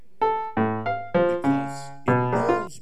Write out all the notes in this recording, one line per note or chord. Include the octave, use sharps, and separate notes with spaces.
A4
A2
F5
F3
C#3
B2
A#1
F4